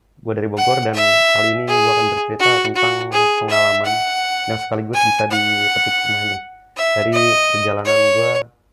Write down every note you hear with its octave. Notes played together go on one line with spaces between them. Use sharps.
F#5
E5
G#4
F#4
F#4
G#4
E5
F#5
G#5
F#5
E5
D#5
C#5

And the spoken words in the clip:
Gue dari Bogor dan kali ini gue akan bercerita tentang pengalaman yang sekaligus bisa dipetik hikmahnya. Dari perjalanan gue